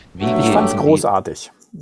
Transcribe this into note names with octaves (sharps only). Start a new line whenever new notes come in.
G2 F#3 A3 F#4
G4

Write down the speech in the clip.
Wie ich fand es großartig,